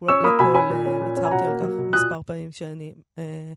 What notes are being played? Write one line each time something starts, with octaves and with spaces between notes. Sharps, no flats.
C#4 C#6 E6
A#3 B5 D#6
B2 G#5 B5
C#4 G#5 B5
A#2
C#4
A#2
C#4
G#5
B2 F#5 A#5
A#3
F#3
B2
A#2 D#6 F#6